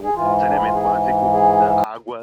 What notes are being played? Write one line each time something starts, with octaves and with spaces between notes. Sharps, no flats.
G#4
G#2 E3 F4
D4
E4
F4
G#4
G#4